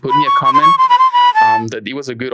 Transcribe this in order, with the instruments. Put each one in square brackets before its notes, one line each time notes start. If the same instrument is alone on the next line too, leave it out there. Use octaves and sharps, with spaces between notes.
[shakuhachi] B5
C#6
C#6
C6
C#6
C6
B5
C6
B5
A5